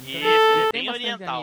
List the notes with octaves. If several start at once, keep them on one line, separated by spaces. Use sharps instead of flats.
A4